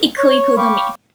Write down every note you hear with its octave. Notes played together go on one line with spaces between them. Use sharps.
C#5
F5 G5 B5 C#6 D6